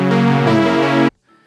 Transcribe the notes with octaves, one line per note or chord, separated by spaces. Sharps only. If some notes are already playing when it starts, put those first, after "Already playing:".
Already playing: C#3 F#3
A#3
C#3
E4
A#3
C#4